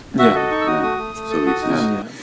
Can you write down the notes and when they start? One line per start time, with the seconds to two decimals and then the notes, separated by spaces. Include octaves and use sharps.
0.19 F#4 E5
0.35 A4 D#5
0.51 D#4 C#6
0.61 E6
0.67 F#4 D#6
0.83 A3 D#6
0.98 A3
1.15 A3
1.30 A4
1.46 F#4 D#6
1.62 D#4
1.78 F#4